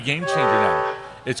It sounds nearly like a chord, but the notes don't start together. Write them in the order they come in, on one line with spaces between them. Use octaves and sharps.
C#5 G4 D#5 B4 A4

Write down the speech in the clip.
game changer now. It's